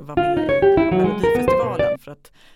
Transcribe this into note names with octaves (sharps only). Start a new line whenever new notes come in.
F4
D#4
C#5
G4
E4
F#3
G#3
A#4
B3
C5
B2
D5